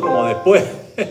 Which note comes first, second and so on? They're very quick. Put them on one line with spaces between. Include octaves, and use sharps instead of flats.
C6 G5 C5 F5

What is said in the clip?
como después.